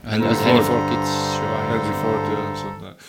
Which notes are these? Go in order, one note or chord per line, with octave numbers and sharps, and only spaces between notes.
G2 D3 A4 C5 A#5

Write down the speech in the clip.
Henry, also Henry Ford gibt es schon einen. Henry Ford, ja. So, nein.